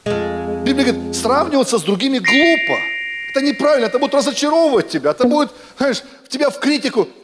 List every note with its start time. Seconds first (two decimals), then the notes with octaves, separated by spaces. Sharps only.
0.06 F2 G#3
2.25 A#6 C7 D7 F7
5.24 B3